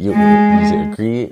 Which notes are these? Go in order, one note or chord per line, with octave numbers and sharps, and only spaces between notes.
G#3